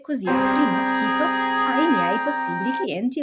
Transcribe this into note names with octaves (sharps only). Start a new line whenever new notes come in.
G3 C4 G4 G#4 G5 A#5